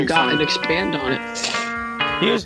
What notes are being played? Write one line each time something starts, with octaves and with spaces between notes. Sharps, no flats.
F#3 B4
D4
A#3
A#3
D3 G#4